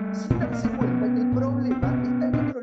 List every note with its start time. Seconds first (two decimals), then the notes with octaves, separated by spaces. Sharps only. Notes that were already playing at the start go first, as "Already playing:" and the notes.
Already playing: G3 A3
0.30 A#2 C4
0.41 B3
0.52 A#3
0.64 A3 B3
0.73 C4
0.80 B2 B3 C#4
1.32 A2
1.71 C4
1.82 B2 B3 C#4
2.33 A#2 C4 D4